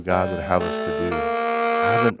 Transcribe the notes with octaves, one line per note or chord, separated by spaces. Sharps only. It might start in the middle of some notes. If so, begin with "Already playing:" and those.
G3
A3
A#3